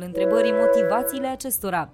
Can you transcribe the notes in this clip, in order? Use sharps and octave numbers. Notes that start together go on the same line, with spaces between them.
E4 B4 C#5